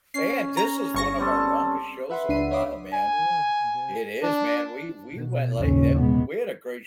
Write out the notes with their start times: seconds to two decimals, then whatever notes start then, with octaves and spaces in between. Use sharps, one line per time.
0.14 C#4 C7
0.57 A#5
0.94 G1 C#6 A#6
1.19 G3 C4 A4
2.10 B4 E5 F#5 B5 C6
2.29 C#2 D4 E5 C7 D#7
2.51 C#5 D#5 E5 B5 D6 D#6
2.94 G#5
4.23 D4
5.11 B2
5.58 A#1 D#2 G#2 C#3 C#4
5.97 A#1 C3 G#3 B3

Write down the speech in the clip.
good. and this is one of our longest shows in a while, man. Yeah, yeah. It is, man. We we went late. We had a great.